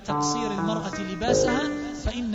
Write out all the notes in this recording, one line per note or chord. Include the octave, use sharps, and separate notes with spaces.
D3
E3
D#4
G#1
D4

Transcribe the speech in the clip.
تقصير المرأة لباسها فإن